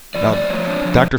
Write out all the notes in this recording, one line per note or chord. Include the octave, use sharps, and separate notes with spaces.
F3 D5
A3 D5
F3 C#5
D4
F3